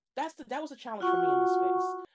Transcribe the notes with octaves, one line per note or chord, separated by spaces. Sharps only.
F4 F#4 F#5 C#6